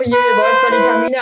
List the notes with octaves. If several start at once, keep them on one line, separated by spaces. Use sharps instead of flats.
B4
C5
E4 B4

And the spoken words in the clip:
hier, wir wollen zwar die Termine